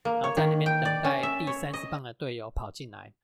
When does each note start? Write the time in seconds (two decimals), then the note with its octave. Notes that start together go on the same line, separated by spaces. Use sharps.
0.05 A#3
0.24 C#5
0.37 D#3
0.66 G5
0.85 D5
1.04 C#4
1.23 E5
1.47 C#5
1.74 D#5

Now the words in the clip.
然后在那边等待第三十棒的队友跑进来。